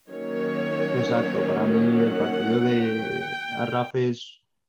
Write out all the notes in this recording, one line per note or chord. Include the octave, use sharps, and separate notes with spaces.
D#3 F#3 A#3 C#4 C#5
F#5
G5